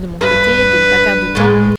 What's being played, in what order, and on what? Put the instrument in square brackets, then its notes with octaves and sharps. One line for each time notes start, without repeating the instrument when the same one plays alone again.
[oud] G2 [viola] B4
[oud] A2 G#3